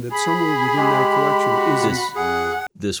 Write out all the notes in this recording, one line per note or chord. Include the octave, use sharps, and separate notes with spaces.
G#4 B5
G#3 G4
F#4
F2 G#4 F#5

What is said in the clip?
that somewhere within that collection isn't. This this